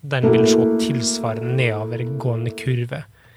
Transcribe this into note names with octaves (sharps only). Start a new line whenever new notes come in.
A3 A#3 E4 F#4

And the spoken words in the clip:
den vil se tilsvarende nedovergående kurve